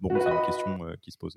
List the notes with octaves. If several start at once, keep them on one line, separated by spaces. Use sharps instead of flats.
F#4
B4
F#4
D#5
B5